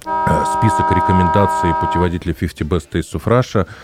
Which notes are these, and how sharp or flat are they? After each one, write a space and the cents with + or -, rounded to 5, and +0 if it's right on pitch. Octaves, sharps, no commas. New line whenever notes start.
G3 +0 D#4 +40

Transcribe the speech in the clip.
список рекомендаций путеводителя 50 Best Tastes of Russia